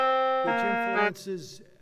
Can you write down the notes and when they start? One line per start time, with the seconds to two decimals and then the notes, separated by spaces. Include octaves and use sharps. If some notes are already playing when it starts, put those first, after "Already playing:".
Already playing: C4
0.47 A#3
0.95 G#3